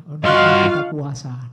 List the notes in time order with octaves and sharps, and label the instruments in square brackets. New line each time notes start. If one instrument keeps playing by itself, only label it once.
[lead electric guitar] G2 C6 [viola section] F4 F5 [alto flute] F#4 [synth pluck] D#5 C#6 F#6